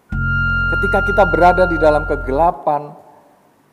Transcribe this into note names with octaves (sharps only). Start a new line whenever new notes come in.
F1 F6